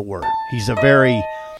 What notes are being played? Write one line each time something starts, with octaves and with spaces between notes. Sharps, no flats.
A5
D#5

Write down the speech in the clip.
word. He's a very,